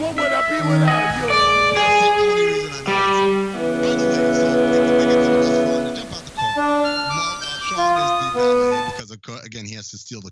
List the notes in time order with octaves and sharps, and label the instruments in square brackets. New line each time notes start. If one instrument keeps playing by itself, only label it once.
[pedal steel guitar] E5
D#3
D#5 F#5 G#5
[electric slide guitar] D5
G#4
G3
[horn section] C#3 E3 B3
[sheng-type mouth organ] A5
D4
F6
D6
G6
D6
F4
D#6
B3
A5